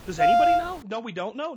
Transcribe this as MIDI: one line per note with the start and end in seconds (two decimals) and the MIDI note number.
0.20 0.58 77